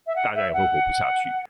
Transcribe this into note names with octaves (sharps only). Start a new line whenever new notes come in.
E5
F#5
E5
F#5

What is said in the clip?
大家也会活不下去。